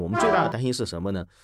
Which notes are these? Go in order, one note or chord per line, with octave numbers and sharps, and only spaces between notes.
F4
E2 E4 G4
E3 G3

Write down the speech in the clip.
我们最大的担心是什么呢？